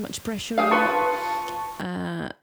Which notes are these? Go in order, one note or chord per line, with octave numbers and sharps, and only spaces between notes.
G4 G#4 F5
F4 B4 A5 C#6